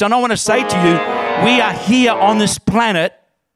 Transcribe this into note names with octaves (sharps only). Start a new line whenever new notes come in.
G#2 G#3 A#3
F#2 A#2 B3
A2 G3